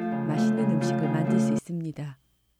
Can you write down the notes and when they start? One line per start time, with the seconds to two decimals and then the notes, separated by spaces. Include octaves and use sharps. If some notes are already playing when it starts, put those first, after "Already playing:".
Already playing: F3 A3 F4
0.11 C#3
0.34 F3 A3 F4
0.57 C#3
0.81 F3 A3 F4
1.03 C#3
1.24 F3 A3 F4